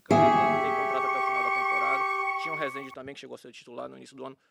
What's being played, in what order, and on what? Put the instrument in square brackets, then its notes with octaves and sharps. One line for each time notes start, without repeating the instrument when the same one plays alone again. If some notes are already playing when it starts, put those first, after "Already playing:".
[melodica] G4 [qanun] G#4 [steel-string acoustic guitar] E5 [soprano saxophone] C#6